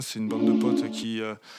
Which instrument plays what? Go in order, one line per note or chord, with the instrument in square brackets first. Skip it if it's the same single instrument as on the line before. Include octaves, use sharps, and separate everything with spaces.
[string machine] A3 C#4 D4 F4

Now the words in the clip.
C'est une bande de potes qui euh,